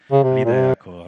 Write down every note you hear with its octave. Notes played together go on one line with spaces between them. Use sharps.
C#3
C3
A#2
C3